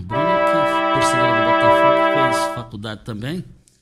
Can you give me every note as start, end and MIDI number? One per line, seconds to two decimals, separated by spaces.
0.12 2.63 55
0.12 2.63 64